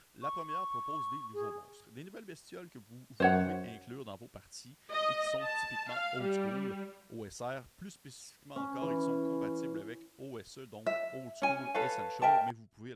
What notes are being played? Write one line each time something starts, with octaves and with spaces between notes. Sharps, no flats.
C#6
G#4
F#2 C5 C#5 F#5
D#5
A5
F5
G3
C#4
E3
E5
C#4 G#5
A4 B4 C#5 F5
A#4 E5 G5 A5